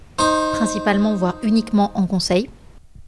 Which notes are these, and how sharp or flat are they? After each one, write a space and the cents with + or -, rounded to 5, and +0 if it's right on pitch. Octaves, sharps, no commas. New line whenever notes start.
D#4 +0 C5 -5 C6 +30